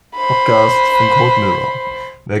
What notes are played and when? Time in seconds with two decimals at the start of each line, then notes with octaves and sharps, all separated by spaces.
0.16 C5 B5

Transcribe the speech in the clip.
Podcast von Code Mirror. Wer